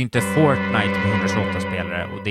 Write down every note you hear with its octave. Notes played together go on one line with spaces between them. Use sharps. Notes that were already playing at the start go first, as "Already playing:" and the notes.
F#2 G3 B4 C5 B5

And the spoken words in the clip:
är inte Fortnite med 128 spelare och det